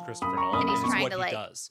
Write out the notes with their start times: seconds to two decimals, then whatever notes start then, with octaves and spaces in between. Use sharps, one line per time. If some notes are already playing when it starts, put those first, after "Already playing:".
Already playing: F3
0.22 F#2 B5 D#6
0.37 A#5 C#6
0.53 F#2 B5 D#6
0.68 B5 D#6
0.84 B2 C#6